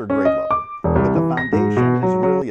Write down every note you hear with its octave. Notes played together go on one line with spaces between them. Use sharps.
C#4
D#5
D6
E1
C2
E3
A#6
G#2
B2
F#3
F#3